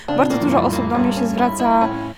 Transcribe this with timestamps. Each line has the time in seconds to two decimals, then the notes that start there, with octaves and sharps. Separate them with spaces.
0.08 C#3 D4
0.19 A#2
0.30 A2 A#3
0.41 F2
0.48 G2
0.52 F2 E4
0.73 A#3
0.95 G2 C#4
1.17 C#4
1.38 E4
1.60 E4
1.81 A2 C#4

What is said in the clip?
Bardzo dużo osób do mnie się zwraca,